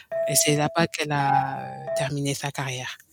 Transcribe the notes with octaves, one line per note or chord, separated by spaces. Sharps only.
E5
G#5
G5
E5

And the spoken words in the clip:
Et c'est là-bas qu'elle a euh, terminé sa carrière.